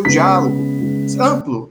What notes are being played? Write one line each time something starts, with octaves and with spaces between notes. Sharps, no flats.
C#3 G#3 B3 B6
C#3 G#3 B3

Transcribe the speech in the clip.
o diálogo amplo